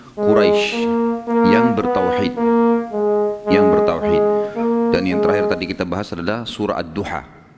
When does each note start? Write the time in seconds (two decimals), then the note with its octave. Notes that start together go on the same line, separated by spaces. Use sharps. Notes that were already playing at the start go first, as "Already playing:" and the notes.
0.18 G#3
0.73 A#3
1.28 A#3
1.82 B3
2.37 A#3
2.92 G#3
3.46 G#3
4.01 G#3
4.56 A#3
5.11 G#3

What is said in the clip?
Quraisy yang bertauhid. Yang bertauhid. Dan yang terakhir tadi kita bahas adalah surah Ad-Duha.